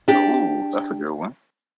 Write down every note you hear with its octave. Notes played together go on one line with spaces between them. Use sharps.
D4 G4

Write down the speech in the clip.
So, ooh, that's a good one.